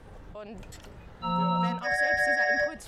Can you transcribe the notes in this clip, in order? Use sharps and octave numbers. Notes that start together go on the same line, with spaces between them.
F3 A#3 A#5 E6
D5 F#5 G#6 A#6